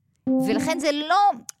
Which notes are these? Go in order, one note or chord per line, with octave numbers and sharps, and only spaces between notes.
C4
D4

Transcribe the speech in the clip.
ולכן זה לא,